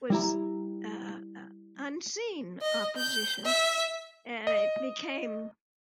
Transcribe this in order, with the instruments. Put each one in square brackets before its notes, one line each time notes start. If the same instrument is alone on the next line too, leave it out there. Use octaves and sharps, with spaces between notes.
[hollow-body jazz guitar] G3 E4 A#5
[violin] D#5
G6
E5
[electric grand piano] D#5